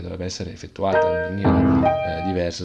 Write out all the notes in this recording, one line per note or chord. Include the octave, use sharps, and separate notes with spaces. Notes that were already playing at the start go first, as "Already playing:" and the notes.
A#4 D#5 A#5 G6
C2 F2 G#2 C3 E3
D#5 G5